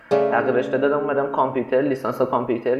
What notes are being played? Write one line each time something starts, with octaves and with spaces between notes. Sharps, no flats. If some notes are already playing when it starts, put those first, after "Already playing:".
C#3 A3 G#4 D5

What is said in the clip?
تغییر رشته دادم اومدم کامپیوتر لیسانس کامپیوتر